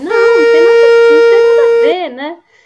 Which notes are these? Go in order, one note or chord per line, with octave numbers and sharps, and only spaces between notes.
A#4